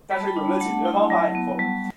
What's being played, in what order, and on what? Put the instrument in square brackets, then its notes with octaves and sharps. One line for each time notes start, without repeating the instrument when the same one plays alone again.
[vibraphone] G3 B5
A5
G5 B5
D4
A3 F#5 A5
E4
F#3
B3
G3